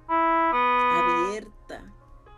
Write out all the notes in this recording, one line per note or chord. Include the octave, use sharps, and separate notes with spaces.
E4
B3